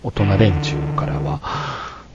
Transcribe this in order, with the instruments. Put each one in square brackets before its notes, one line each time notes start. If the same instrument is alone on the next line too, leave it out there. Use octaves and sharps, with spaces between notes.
[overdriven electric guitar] D3 E3